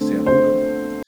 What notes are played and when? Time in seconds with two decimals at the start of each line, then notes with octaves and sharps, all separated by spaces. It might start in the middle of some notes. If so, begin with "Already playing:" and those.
Already playing: D3 A3 C4
0.26 C5